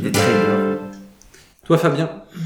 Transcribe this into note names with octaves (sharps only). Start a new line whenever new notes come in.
G3 D4 A4 C5 F5